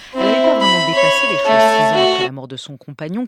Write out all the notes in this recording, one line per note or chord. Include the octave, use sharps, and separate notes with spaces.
C4 E4
B5
C#5
A3
F#4